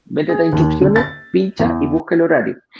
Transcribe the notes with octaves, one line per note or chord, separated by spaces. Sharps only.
G#4
D#2
D3
A6
E2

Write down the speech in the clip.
Vete a instrucciones, pincha y busca el horario.